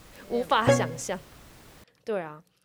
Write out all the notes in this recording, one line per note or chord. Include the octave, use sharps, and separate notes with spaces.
B2 C#4 C#5 G#6 C7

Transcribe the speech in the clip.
无法想象。对啊，